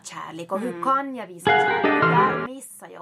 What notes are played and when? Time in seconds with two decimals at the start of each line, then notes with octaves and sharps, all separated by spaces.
1.47 G#4 A#4 F5 F#5
1.68 G4 A#4
1.84 D4 G4 A4 D#5
2.02 E3 A4 C6 F6
2.16 G#3 G4
2.28 G4 C#5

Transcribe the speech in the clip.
kärlek? Och hur kan jag visa kärlek? Och där missar jag.